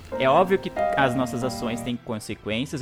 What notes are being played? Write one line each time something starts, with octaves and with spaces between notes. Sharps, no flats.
A#2 A#4 C5
C4
C4
G3 D#5 F5
A#2
A#2
G3
A#2